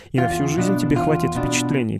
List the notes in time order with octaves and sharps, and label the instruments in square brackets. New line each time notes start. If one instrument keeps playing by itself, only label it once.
[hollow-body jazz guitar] E2 F4
B2 B3 D4
E2 F4
B2 B3 D4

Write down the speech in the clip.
И на всю жизнь тебе хватит впечатлений.